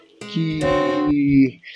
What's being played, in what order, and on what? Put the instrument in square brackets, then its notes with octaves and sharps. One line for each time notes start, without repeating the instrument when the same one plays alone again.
[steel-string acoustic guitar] G#3
[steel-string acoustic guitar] C#3 [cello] C4 F#4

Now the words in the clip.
que